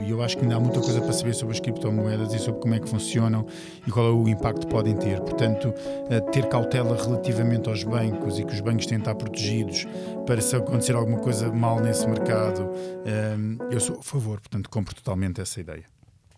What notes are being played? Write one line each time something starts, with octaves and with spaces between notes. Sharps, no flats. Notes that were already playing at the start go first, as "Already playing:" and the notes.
Already playing: A3
F#3
C#3
E3
A3
F#3
E3
C#3
E3
F#3
F#3
C#3
E3
F#3
E3
C#3
F#3
C#4
E4
C#4
B3
B3
B3
A3
E3
F#3
E3
E3
C#3
E3
C#3
E3
F#3
E3
C#3
E4
C#4
C#4
C#4
E4
C#4
B3
C#4
C#4
B3
F#3
F#3
E3
E3
E3
A3
F#3
E3
C#3
E3
E3
C#3
E3
F#3
A3
A3
F#3
E3
C#3
E3
F#3
A3
F#3
A3
C#4
B3
C#4
B3
C#4
A3
F#3
E3
C#4
B3
C#4
A3
E3
F#3
F#3
F#3
B3
B3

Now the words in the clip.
e eu acho que ainda há muita coisa para saber sobre as criptomoedas e sobre como é que funcionam e qual é o impacto que podem ter. Portanto, uh, ter cautela relativamente aos bancos e que os bancos têm de estar protegidos para se acontecer alguma coisa mal nesse mercado, um, eu sou a favor, portanto compro totalmente essa ideia.